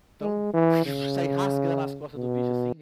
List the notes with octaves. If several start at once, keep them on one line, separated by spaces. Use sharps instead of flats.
G#3
E3
C#3
B2